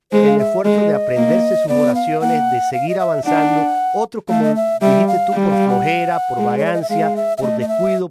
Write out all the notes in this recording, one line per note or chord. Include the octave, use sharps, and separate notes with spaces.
G#3 C5
F5
E5
G#3 D#5
A#3
B3 D5
F5
A#3 F#5
F5
D#5
E5
D4 F#5
A3 F5
D#5
E5
G3 E5
F5
G3
F5
F#5
G#3
C#5
D5
D#5
E5
G#3 F5
E5
E5
A3 D#5
D#5
E5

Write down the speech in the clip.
el esfuerzo de aprenderse sus oraciones, de seguir avanzando. Otros, como dijiste tú, por flojera, por vagancia, por descuido,